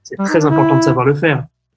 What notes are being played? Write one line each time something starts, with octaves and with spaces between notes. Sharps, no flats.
G3
D#4
D4
E4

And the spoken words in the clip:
C'est très important de savoir le faire.